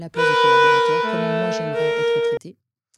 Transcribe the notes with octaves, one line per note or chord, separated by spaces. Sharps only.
A#4 B4
A3
A#4